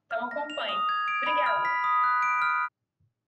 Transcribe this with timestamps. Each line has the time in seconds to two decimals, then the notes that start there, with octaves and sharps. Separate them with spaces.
0.11 F6
0.31 A#6
0.50 F7
0.69 D#6
0.89 G#6
1.08 D7
1.26 B5
1.46 F6
1.65 B6
1.84 D#6
2.04 F#6
2.22 D7
2.42 F6